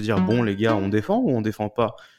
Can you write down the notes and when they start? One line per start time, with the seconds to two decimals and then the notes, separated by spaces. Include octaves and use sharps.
0.17 F#3
0.31 G6
0.69 D#4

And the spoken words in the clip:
dire bon les gars, on défend ou on défend pas?